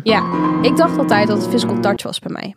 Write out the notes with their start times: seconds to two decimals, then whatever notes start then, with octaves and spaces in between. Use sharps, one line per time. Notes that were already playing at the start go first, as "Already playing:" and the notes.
0.08 F2 C#6
0.20 C6
0.32 C3 D#3 B5
0.44 C6
0.59 F2
0.85 C3 D#3
1.10 A#2 B5
1.36 F#3
1.61 A#2